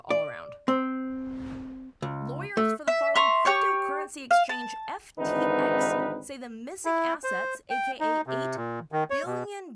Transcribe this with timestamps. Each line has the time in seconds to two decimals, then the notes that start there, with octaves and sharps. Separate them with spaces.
0.10 D5
0.68 C4
2.02 C#2
2.57 A3
2.88 E5
3.15 E5 A#5 C6 C#6
3.45 G4 C#5 C#6
4.31 F5
4.49 A5
5.18 G#1 D3 E3 C4 D#4 B4
6.85 E4
7.24 C5
7.70 G5
8.00 D#4
8.27 C3
8.56 A#2
8.92 D#3
9.10 C#5
9.26 B2